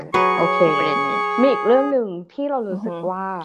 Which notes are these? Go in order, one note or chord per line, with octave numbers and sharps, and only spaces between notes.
F#3 G#4 B4 C#5 C#6